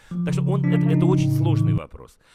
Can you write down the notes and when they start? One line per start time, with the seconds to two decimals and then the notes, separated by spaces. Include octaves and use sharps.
0.11 F3
0.28 C#3
0.46 C#3
0.64 F3 D4
0.82 C#3
0.91 D#4
1.00 C#3
1.18 A2
1.36 A2
1.53 E3